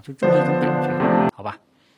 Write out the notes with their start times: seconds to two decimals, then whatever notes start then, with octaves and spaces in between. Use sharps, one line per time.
0.23 D3 F3 B3 D4 C5
0.61 D3 F3 B3 D4
1.00 C3 F3 A3 D4